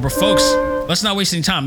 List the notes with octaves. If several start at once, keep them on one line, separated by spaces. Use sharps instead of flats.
D4 C5